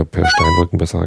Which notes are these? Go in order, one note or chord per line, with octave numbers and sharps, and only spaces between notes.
F#5
F#6
G#5
C#6
B5